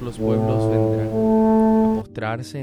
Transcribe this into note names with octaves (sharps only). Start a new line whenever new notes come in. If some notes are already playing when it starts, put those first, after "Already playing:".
A2
A3